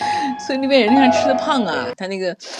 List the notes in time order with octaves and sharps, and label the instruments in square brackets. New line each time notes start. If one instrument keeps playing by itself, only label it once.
[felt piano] G#5
G#5
F#5
E5
D#5
B4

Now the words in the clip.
所以那边人你看吃的胖啊，他那个